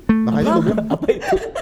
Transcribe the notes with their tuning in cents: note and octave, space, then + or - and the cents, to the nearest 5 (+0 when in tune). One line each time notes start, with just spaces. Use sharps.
A3 +5